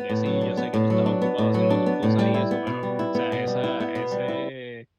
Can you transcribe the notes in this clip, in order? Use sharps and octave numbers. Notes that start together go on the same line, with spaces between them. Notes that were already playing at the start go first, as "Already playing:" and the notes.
Already playing: B3
A2
F#3
D4
B3
A2
F#3
D4
B3
A2
F#3
D4
B3
A2
G3
E4
B3
B2
G3
E4
B3
B2
G3
E4
B3
B2
G3
E4